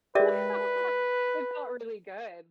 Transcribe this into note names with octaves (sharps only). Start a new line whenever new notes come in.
G#3 G4 A#4 B4 D5 E5